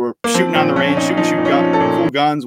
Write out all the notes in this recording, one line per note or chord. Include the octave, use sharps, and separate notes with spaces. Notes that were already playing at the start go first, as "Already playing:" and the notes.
A#3
F3 C4
A#2 C4
F3 C#4
C#4
A#2 D#4
C#4
F3 D#4
A#2
C#4
F3
A4
A#2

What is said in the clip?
we're shooting on the range, shooting shoot cool guns